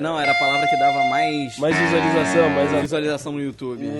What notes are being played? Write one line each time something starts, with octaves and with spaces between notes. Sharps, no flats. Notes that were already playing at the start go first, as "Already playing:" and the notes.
F5
F#2